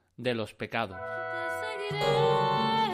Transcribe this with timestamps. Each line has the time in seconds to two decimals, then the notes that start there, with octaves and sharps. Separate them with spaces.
0.92 B4 E5 F#5
2.01 C#3 G3 F#4 A#4 C6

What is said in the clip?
de los pecados. Te seguiré,